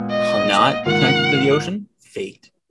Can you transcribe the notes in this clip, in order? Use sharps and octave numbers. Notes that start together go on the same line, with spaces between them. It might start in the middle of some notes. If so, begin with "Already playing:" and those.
Already playing: A#2 G#3 B3
D#5
G#2 D#3 A#3 F4 F#5